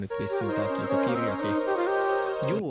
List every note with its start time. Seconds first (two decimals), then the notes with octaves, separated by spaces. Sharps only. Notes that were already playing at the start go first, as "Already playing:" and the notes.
0.10 A#4 C#5
0.30 G4
0.41 F4
0.49 D#4 C5 D#5
0.69 C#4
0.84 C4
0.88 C#4 A#4 C#5
1.08 A#3
1.15 C4
1.28 C#4
1.40 D#4
1.66 G4
1.77 F4
1.87 G4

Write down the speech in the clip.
nyt vissiin tämä joku kirjakin. Juu,